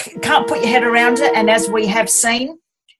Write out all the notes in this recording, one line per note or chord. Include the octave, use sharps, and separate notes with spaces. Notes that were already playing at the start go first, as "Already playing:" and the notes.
E4 A#4